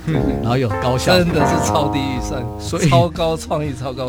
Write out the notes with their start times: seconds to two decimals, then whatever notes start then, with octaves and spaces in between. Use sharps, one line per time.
0.15 C#2
0.70 C4 A4
1.38 G2 C3 F3 G3 A#3 D4
1.67 G#2